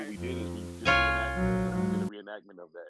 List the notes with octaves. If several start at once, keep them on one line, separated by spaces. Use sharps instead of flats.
F2
C2 F4 C#5 G#5
A#1 F#3
G#2 F#3